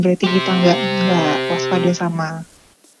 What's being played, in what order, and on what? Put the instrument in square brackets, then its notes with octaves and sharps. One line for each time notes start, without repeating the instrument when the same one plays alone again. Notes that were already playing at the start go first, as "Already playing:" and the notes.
[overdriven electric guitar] G4 C5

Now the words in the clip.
berarti kita nggak nggak waspada sama